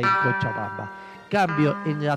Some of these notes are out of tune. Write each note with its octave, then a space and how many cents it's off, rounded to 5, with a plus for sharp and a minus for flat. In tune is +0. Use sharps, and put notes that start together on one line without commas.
G3 -25
G3 +40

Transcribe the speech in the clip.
en Cochabamba. Cambio en la